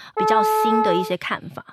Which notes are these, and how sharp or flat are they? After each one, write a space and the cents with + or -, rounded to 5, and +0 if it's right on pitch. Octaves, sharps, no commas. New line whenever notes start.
A4 -30